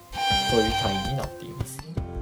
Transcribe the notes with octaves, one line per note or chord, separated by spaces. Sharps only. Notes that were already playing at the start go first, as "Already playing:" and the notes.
G5
G5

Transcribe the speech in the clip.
そういう単位になっています。